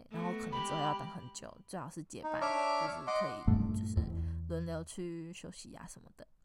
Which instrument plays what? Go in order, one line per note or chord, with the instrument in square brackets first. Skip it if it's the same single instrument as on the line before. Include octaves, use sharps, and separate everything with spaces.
[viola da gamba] A3 B3 F#4
[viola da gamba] G#3 G4 [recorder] B5
[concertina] D#4
D4 C#5 E5 D6 F6
D#5 F#5 C6 D6
[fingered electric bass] G2 A#2 A3
E2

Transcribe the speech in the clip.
然后可能之后要等很久，最好是结伴，就是可以就是轮流去休息啊什么的。